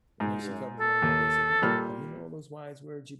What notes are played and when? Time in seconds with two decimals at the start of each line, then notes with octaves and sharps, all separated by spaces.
0.20 G#2
0.80 A4
1.02 D#2
1.62 A#2 G3 F6